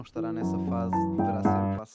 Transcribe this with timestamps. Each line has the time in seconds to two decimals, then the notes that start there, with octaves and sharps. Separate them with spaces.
0.16 E3
0.42 F#2
0.68 F#2
0.93 E3 A5
1.19 G2 G5
1.45 G2 F#5